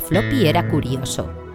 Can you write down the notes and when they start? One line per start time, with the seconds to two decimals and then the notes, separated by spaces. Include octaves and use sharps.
0.14 A2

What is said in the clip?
Floppy era curioso.